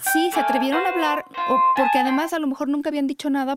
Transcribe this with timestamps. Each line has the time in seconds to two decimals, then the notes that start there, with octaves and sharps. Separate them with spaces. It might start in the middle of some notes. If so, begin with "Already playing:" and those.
0.06 G5
0.32 A3 A#3 A4 G#5
0.72 F#4 B4 C5 F5
1.34 F4 C5
1.76 G#5 A5 B5 D#6
2.05 G5 G#5 C6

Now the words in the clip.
Sí, se atrevieron a hablar, o porque además a lo mejor nunca habían dicho nada